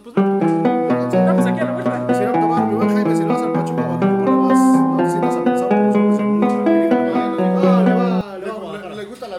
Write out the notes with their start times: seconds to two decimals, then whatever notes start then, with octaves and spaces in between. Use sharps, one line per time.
0.17 G3
0.41 E3
0.65 B3
0.90 B2
1.13 F#3
1.38 B2
1.61 B2
1.86 B2
2.09 B3
2.34 E3
2.57 A2
2.81 G#3
3.05 E3
3.30 B3
3.54 E2
3.78 B2
4.02 G3
4.27 C4
4.50 C4
4.74 E2
4.99 F3
5.23 B3
5.46 B3
5.71 G#3
5.95 G#3
6.19 G#3
6.42 B3
6.66 E4
6.91 B3
7.15 B3
7.38 F#3
7.63 F#3
7.86 B3